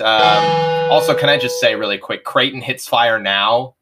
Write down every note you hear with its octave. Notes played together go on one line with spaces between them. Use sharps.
B4 G#5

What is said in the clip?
Um, also, can I just say really quick, Creighton hits fire now.